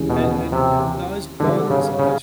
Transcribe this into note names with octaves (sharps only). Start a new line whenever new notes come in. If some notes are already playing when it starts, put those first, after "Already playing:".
Already playing: D#2 C#3 E3 G#3 C#4
B2
C3
G#2 D3 D#3 G3
C#3
C#3